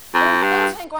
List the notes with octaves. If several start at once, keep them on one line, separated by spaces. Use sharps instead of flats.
F2
G2